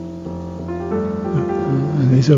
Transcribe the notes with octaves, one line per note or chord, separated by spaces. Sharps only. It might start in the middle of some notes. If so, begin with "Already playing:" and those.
Already playing: F1 E3
F1
F1
F4
G4
G2 A3 A4
F3 G4
F4
G4
A1
G2